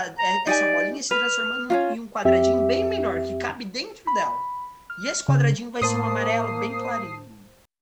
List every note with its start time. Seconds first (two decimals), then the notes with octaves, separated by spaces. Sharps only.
0.19 A#5
0.47 D#4 G4 D5 G#5
1.11 B4 F6
1.70 C#4 D4 F4
2.25 F2 C4 G4 E5
4.07 B5
4.90 F6
5.29 C#3
5.82 A2 A#3 C5 A5 D#6 C7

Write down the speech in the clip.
é, essa bolinha se transformando em um quadradinho bem menor, que cabe dentro dela. E esse quadradinho vai ser um amarelo bem clarinho.